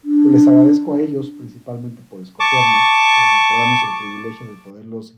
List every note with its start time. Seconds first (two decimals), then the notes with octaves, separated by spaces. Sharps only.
0.05 D4
2.40 A5 C#6 D6